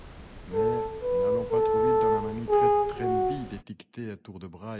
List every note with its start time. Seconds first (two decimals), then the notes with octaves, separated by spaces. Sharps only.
0.54 A4
1.02 B4
1.51 A4
2.49 G#4
2.97 F#4